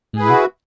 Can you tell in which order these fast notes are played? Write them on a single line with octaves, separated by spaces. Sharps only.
G#4 B4 E4 F#4